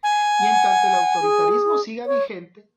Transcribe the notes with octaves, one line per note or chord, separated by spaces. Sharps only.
G#5
F#5
G#4
C#5